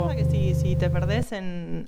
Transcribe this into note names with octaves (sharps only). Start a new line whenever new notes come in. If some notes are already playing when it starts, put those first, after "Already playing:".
Already playing: E2 C3 D#3 C5
E2 C3 D#3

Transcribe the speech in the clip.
No, pasa que si, si te perdés en.